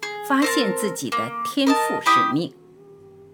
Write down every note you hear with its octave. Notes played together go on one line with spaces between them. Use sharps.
G#4
C4 A#4 A5
A#3
A#4 D#5 A5
E4 G4 D#6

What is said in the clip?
发现自己的天赋使命。